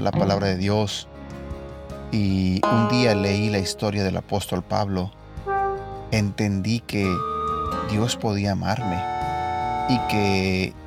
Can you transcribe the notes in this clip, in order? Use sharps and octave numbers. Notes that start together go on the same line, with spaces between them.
G#1 F3
G#3
G4
A3 D6 D#6
F#3 C4 C#4
A#2 A4 F#5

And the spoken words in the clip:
la palabra de Dios, y un día leí la historia del apóstol Pablo, entendí que Dios podía amarme y que